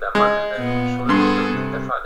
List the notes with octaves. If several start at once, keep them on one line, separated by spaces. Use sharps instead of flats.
G#3
A#2 B3
G2 B3 G#4 A4 C6
C3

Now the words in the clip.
der mangelnden Schulbildung der Fall